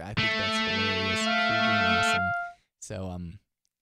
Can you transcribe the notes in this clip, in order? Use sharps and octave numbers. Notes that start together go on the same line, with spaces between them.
A3
F5